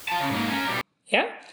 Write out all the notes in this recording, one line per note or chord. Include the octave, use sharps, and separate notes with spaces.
F4 A5
C#3
G#2 A#3
C#4 A#4
B2 G3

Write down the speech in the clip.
Ya,